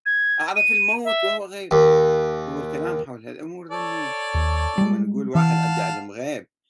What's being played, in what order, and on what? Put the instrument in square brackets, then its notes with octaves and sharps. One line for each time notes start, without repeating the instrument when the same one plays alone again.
[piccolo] G#6
D#7
E5
[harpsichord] D#2
[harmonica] A4 C#5 D5
[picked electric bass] D#2
G3 G#3
[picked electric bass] E3 [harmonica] F5 F#5 A5